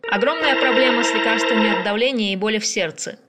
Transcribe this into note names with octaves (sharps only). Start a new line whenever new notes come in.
A#4
E4 A#4 C5 A5 A#5